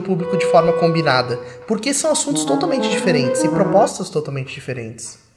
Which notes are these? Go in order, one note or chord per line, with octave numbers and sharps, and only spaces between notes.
F#4 B4
D#3
C#4
C5
A3
B4
B3
C5
D#4
E3
F#3
B4